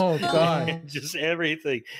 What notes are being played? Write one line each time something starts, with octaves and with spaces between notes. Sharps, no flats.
F4
C#4
F#3
E3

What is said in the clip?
Oh God. just everything,